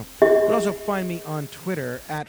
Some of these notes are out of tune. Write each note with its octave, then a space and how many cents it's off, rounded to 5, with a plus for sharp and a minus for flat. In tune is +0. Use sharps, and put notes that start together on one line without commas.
G#4 -25 D#5 +40